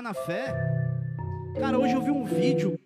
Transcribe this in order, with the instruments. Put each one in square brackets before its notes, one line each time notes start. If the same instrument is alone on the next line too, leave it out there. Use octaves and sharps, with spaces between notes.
[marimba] C5 E5 D6
F#2 B2 D#3 A6
F#2
A#3 D#4 A4 C5 C#5
E3 F#5
D#3 F3 D4 E4 F4 B4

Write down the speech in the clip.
na fé. Cara, hoje eu vi um vídeo